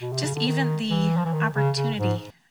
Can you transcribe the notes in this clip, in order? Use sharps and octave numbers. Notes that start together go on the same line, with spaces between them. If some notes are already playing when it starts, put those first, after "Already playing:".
B2
C3
C#3
D3
D#3
E3
F3
E3
D#3
C#3
C#3
G#2